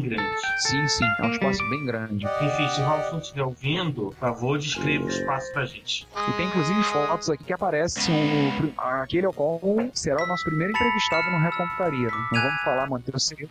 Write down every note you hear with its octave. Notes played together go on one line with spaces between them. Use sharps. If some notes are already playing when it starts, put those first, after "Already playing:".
A4
G5
A4
F5
A#3
G3
D6
G4 D5 D#5 F#5
F#1 F4 A#4 G#5
C5 A6 A#6
G#3 D#6
C#2 B3
E6 B6
A5 B5 A6 B6 C#7 F7
F6 C#7 E7
E6
D6 E6 B6
G#5 F#6 G#6 D#7 F7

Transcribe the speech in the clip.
grande. Sim, sim. É um espaço bem grande. Enfim, se o Robson estiver ouvindo, por favor, descreva o espaço pra gente. E tem inclusive fotos aqui que aparecem o, aquele ao qual será o nosso primeiro entrevistado no Reto Computaria, né? Não vamos falar, manter o segredo.